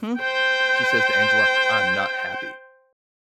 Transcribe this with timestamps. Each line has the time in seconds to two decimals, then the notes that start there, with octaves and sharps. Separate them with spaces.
0.20 C5 G5